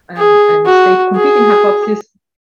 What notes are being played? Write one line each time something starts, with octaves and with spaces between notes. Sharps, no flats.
G#4
F#4
G#4